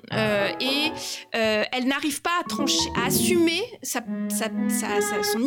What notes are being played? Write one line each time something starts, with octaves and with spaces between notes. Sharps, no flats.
F#1 C2 G5 G#5 E6 F#7
E4 G#4 B4 D#5
B3 D4 G#4 A4 B4 C#5
F#4 C#5 A5
G#3 A3 C#6
E4 B4
D#2 A#5
D#3 G3 B3 F#4
G#2 G#3 A#3 F4
G#3
B3
G#4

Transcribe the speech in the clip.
et elle n'arrive pas à trancher, à assumer sa son